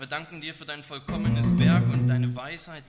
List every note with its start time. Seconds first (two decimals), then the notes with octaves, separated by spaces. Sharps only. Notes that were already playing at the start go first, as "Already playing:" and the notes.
1.08 E3 G#3
1.25 A#2
1.44 F3 A3
1.58 B2 F3
1.71 A#2
1.93 B2